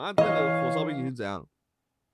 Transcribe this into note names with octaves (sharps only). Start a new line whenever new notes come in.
E3 C#5 D#5 F5